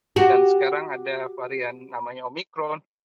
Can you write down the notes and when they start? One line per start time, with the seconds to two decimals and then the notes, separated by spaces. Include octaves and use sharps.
0.16 F#4 G4